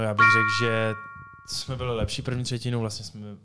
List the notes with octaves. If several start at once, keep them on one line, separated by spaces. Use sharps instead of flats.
C#6 F6 A#6 D7